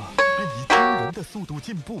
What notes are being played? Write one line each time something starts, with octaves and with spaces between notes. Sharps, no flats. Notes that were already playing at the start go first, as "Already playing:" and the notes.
C#5
F#3 A#3 F#4 G4